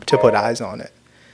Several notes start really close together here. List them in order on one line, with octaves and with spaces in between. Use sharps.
A#5 C5 D#5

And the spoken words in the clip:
to put eyes on it.